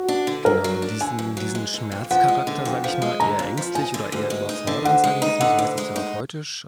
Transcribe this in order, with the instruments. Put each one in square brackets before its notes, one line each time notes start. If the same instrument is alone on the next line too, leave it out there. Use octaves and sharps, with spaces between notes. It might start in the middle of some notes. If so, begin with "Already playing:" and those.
Already playing: [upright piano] F#4
[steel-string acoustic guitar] D4
D3
[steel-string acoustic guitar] F#2 [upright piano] A#4
[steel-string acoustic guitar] F#3
D4
[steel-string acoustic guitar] D3 [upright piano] G#5
[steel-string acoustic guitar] F#2
F#3
G#3
D3
F2
[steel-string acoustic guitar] F3 [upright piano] F#5
[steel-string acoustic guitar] G#3
D3
F2
F3
G#3
[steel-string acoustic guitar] D3 [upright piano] A#5
[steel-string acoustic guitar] F2
F3
[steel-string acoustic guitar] D#4 [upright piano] G#5
[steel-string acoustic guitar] D3
D2
G#3
D#4
D3
[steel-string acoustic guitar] D2 [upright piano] F#5
[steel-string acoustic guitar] G#3
D#4
[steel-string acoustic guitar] D3 [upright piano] F#5
[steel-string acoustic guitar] D2
G#3
D#4